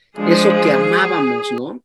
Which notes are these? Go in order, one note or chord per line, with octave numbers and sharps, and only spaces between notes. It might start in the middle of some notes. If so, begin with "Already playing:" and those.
F3 G#3 D4 G#4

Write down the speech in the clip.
eso que amábamos, ¿no?